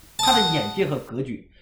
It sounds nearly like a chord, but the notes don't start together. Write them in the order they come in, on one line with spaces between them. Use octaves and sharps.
A5 D#6 F#5